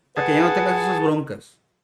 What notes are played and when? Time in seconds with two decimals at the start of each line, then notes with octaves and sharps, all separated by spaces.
0.17 G#4 B4 F#5 A5